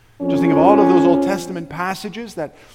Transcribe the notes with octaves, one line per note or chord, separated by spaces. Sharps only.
F2 C#4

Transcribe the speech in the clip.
Just think of all of those Old Testament passages that,